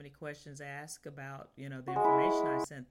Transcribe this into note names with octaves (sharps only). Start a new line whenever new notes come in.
F#4
G#3
E4